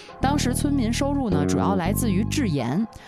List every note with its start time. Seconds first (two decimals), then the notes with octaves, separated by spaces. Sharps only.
0.23 D#1
1.32 F#2
1.86 G1